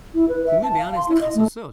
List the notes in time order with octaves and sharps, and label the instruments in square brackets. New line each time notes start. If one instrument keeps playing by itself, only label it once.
[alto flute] E4
B4
E5
A5
F5
C6
E4
D#5
A3